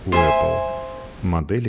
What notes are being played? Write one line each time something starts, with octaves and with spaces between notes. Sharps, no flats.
C5 E5 G#5